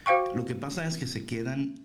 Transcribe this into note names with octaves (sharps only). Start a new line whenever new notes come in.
F#4 C5 F5 G5 C#6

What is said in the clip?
lo que pasa es que se quedan